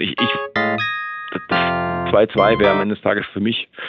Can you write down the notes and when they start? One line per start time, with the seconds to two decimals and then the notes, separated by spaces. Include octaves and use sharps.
0.18 G#4 C#5
0.56 A2 G#3 D#5 F5 A6 B6
0.78 D#6 G#6 A#6
1.51 F2 C3 F4 G4 F6
2.35 C#2 C6
2.63 D3 G3 D#4 E5 D6